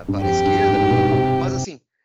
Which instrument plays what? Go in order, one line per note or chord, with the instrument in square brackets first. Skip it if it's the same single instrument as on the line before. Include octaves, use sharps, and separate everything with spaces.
[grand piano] G2
[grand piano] F2 [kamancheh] G4
[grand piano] G2
G#2
G#2
B2
C3